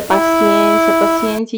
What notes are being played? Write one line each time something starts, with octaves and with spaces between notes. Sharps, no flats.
E4